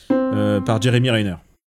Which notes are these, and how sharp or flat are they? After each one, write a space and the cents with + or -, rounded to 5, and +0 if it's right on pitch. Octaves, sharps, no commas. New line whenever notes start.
C4 -5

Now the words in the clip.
euh, par Jeremy Renner.